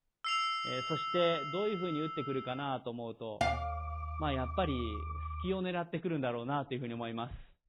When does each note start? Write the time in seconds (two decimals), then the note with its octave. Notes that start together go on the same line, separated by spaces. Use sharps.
0.24 E6 C7 F7
3.41 D#2 F5 D6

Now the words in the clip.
えー、そしてどういう風に打ってくるかなと思うと、まあやっぱり隙を狙ってくるんだろうなという風に思います。